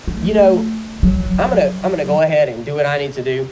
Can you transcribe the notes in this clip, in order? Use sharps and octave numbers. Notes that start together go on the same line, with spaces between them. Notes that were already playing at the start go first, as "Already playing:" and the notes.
A3
F#3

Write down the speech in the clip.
you know, I'm gonna I'm gonna go ahead and do what I need to do,